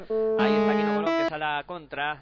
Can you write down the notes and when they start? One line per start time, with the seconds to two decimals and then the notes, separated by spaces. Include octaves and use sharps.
0.10 A3
0.39 G#3
1.06 E4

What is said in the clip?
bola. Ahí está Kino Colón que sale a contra.